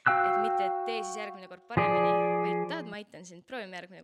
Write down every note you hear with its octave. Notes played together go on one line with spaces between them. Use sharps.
F#4 F5 G5 E6 F#6
F3 G#4 D5